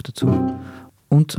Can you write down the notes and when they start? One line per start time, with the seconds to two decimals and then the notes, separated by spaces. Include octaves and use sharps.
0.22 C3
0.27 F#2
0.32 C4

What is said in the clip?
dazu. Und